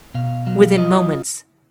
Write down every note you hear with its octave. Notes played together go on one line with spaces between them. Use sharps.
B2 F5
F#3 F5
F4 D#5